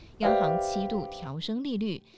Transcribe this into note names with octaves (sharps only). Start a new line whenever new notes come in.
G4 B4 C5 D5 E5 F5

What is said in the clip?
央行七度调升利率，